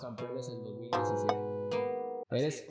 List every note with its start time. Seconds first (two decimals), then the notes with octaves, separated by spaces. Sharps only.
0.18 B2
0.93 G#2 F3 F#3 B4
1.29 F#5
1.71 A#3 B3